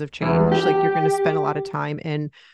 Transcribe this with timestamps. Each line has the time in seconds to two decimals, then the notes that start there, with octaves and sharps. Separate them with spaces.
0.22 E2
0.52 G4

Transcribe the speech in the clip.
of change like you're going to spend a lot of time in